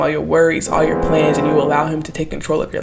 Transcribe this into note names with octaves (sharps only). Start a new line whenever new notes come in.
A#2 E3 G#3 B3 C4